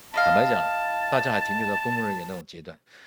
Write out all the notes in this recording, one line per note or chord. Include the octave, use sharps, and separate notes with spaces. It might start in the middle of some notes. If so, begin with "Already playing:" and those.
E4 D#5 F5 A5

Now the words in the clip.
坦白讲，大家还停留在公务人员那种阶段。